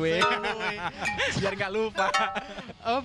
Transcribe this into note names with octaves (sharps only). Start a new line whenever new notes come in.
G#4 D#5 A#5 D#6 E6 F#6
G#5 A#6 D7 D#7
D5 F#6
G5 C#6 E6 A6 A#6 F7